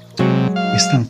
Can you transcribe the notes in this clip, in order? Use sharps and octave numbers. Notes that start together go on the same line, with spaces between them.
C3 F#3 G#3 F#4
F5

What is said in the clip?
es tan